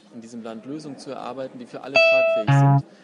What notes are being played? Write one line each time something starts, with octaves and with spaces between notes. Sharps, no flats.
E5
C#3